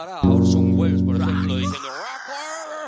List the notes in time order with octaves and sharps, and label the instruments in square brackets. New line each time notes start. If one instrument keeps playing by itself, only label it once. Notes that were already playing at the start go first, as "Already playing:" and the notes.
[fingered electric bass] F#2 A#2